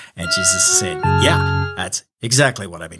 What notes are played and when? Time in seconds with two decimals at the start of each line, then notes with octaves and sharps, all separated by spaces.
0.24 E5 F6
0.69 F#4
1.03 F#2 C#3 G#4 A5 F6